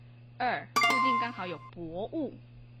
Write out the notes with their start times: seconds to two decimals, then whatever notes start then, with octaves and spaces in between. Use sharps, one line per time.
0.76 D6
0.83 F5
0.90 C6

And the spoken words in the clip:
二附近刚好有薄雾；